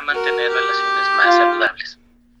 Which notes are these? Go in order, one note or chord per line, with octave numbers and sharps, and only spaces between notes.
F#4 A#4
G4
F4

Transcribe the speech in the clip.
mantener relaciones más saludables.